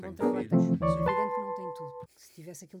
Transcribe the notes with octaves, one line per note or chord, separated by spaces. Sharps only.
B3 D4 G#4 A#4
C3 E3 F3 A3 C4
D2 E3 C#5 D5 C#6
B4 A5 C6